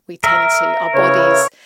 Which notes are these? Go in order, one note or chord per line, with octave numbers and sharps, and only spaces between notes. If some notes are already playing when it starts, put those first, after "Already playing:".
A#4 E5
C#3 E4 B4 C#5